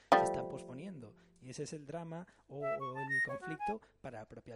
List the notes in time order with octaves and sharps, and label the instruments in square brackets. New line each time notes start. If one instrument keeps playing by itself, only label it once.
[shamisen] F3 G3 A3
[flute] E5
C#6
A5
A#6
C#5
F#4
G#5